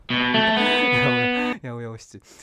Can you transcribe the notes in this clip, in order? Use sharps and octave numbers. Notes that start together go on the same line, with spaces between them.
B2
A3
B3